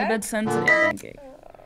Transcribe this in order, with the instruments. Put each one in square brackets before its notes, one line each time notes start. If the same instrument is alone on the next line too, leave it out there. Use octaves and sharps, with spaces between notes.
[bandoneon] A#2 D3
[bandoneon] E4 D#5 [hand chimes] B6